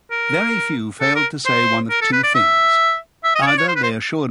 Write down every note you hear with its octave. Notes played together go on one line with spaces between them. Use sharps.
A#4
A4
A#4
C5
A#4
A4
B4
D5
E5
E5
D#5
C#5
D5
C#5
C5
B4
C5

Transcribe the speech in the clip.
very few failed to say one of two things. Either they assured